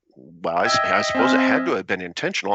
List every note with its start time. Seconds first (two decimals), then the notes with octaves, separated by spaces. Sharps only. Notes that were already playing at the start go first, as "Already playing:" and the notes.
0.65 D#5 E5 G5 E6 G#6
1.15 C4 G#5 F6